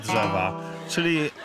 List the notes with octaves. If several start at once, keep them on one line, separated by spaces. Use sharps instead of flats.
F#3
G3
E3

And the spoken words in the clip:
drzewa, czyli